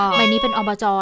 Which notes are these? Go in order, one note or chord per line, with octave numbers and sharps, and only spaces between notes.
C#5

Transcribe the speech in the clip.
ใบนี้เป็นอบจ